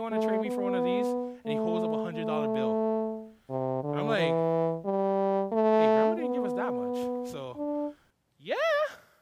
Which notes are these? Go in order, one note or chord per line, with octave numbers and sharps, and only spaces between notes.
A3
B3
A3
A3
C3
D3
E3
G3
A3
B3
D4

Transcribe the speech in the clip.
want to trade me for one of these? And he holds up a $100 bill. And I'm like, hey, grandma didn't give us that much. So, yeah.